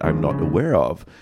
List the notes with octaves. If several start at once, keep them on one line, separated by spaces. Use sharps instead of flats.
G2 D#3 F3 G#3
C#3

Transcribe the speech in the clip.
I'm not aware of.